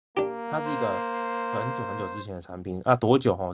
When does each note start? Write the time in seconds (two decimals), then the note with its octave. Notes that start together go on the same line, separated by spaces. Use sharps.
0.17 A#3 D4 G4
0.65 C5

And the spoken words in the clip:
它是一个很久很久之前的产品啊，多久哈？